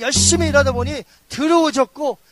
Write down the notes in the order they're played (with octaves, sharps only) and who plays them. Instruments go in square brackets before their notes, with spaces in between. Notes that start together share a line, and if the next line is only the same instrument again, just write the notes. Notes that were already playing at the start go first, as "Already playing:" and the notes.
[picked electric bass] F#1 F2 G3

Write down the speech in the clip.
열심히 일하다 보니 더러워졌고